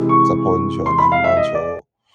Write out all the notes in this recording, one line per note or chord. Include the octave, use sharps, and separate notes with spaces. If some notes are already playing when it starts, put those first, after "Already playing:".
Already playing: C3 E3 G#3
C#6
C6
B5
F5
E5
D#5
D5